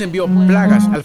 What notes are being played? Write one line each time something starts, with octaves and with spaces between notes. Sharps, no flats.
F#3
G#3